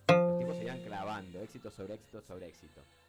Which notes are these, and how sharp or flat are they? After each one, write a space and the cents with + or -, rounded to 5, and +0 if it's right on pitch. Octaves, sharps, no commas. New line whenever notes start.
F3 +0